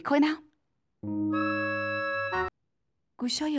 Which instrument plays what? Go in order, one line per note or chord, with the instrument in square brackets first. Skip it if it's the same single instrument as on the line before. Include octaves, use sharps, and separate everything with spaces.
[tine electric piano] G#2 D#4
[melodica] C#5 [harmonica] E6
[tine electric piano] D#2 C6 D6 [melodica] F#4 A#5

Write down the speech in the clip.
کنم گوشای